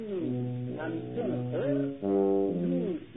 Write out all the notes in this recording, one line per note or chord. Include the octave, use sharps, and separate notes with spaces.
B2
B1
B2
C#3
G2
F2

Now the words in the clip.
نیز همچون حر دوست